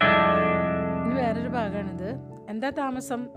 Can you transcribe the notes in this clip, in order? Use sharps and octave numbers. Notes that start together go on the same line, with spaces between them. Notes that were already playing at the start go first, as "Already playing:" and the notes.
C2 F2 G#3 D4 A4 E5